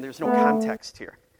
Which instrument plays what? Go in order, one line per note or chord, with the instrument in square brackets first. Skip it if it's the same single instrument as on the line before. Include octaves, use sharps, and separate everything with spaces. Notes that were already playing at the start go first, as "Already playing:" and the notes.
[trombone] A3 [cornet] B3